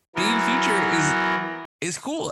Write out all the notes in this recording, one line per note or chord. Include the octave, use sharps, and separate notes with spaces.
E3 F#3 B3 A#4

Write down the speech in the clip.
being future is is cool.